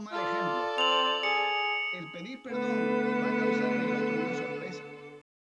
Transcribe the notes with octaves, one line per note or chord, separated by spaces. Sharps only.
F4 A4 D5
C4 F7 F#7
G#4 C#7
D3 A3 B3 A4 B4